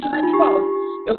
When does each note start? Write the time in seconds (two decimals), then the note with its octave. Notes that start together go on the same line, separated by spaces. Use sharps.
0.03 D4
0.13 D#4
0.23 F4
0.33 G4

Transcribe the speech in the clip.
de Nightfall. Eu